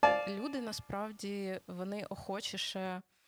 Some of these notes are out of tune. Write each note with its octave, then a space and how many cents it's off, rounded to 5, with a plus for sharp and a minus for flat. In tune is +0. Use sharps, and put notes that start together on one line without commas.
D5 +0 F5 +0 A5 -45